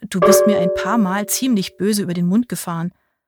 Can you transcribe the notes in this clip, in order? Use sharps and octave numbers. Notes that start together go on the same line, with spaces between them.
F#4 G#4 D5